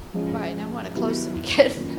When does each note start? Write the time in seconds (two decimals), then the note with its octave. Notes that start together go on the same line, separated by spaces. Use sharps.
0.14 F3 G#3 C#4 F4
0.95 D#3 F#3 B3 E4 G4
1.76 D#3 F#3 A#3 C#4 F4